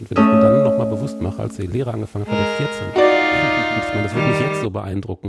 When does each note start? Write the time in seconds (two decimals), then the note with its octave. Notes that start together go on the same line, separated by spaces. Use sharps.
0.16 A3 C#4 D#5 E5
2.27 G#3 A#4
2.96 D#4 F4 F#4 D5
4.12 D#3 G3